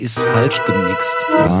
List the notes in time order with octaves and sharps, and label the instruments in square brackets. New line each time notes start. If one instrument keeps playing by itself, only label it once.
[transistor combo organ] B2 D#4 G4 [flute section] A#4
[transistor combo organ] B4 E5
[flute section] D#4 E4 A4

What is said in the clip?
ist falsch gemixt Klar.